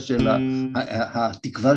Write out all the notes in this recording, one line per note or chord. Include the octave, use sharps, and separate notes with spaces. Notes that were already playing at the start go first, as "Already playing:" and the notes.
C3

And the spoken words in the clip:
של התקווה